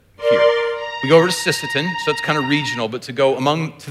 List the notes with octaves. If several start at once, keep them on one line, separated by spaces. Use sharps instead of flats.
A#4 D5 C6
A#5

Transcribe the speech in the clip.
here. We go over to Sisseton, so it's kind of regional, but to go among to